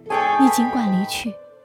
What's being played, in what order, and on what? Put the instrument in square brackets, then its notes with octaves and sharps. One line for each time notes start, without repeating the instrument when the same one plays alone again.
[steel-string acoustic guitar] G#2 G5 G#5 [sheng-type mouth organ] G#4 A4 C#5
[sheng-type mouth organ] B5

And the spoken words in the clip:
你尽管离去，